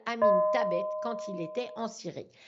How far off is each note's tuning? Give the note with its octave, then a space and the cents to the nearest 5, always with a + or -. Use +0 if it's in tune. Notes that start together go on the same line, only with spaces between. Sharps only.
D#5 -10 C6 -40